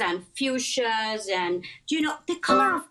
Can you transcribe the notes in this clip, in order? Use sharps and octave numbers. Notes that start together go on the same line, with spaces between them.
C4 D5 C#6 E6